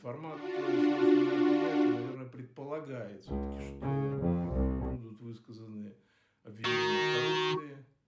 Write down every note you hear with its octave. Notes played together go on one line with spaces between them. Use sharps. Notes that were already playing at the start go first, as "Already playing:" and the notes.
D4 F4 F#4
C#2
C#3
F2
C2
D#3 F#4